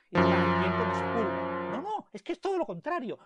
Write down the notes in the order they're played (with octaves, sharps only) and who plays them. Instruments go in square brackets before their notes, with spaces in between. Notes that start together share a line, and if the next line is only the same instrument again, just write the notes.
[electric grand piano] F#2 F3